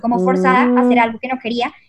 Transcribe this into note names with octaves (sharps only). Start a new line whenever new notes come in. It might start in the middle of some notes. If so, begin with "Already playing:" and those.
F#3
B3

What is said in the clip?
como forzada a hacer algo que no quería